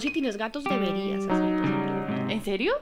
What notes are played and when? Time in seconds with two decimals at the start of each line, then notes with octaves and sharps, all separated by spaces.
0.07 D#7
0.66 G3 G4
1.29 F#3 D#4
1.64 C#3 G3
2.08 G#2 C3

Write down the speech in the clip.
si tienes gatos deberías hacerte esa pregunta. ¿En serio?